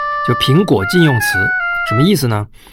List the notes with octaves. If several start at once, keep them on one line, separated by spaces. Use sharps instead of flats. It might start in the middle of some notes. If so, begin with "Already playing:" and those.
Already playing: D5
F5
F#5
A5
G#5
F#5
F5
E5